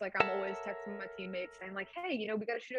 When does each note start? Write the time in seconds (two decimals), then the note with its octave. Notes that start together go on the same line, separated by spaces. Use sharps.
0.20 A4 A#4 C#5 E5 F#5 A5